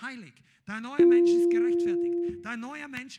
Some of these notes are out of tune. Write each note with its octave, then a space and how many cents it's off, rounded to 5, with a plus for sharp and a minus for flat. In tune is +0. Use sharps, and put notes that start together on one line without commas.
F4 -20